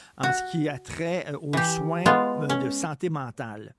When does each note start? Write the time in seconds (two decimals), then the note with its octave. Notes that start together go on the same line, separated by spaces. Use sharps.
0.23 F#4
1.53 E3 G4
2.06 G#3 B3 F4
2.49 C#4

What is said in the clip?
en ce qui a trait aux soins de santé mentale.